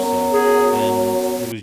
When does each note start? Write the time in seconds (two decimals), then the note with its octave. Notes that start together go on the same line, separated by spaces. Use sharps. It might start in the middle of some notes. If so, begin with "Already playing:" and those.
Already playing: F#2 F#3 B3
0.33 G#4